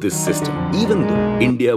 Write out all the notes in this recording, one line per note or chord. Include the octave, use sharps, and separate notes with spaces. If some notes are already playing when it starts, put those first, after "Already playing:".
D#3 F#3
D4
D3
F2 F3
F#3
D4
G#3 A#3
B1
B2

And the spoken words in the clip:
this system, even though India